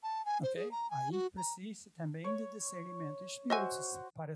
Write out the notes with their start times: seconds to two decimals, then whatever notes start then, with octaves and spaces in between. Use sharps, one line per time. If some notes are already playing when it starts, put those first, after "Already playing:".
0.03 A5
0.26 G#5
0.43 C5
0.56 G#4
0.71 A#5
0.91 G#5
1.12 F#4
1.37 A#5
2.24 C#5
3.50 F#4 C5 D#5 E5 G#5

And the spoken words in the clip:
Ok? Aí precisa também de discernimento de espíritos para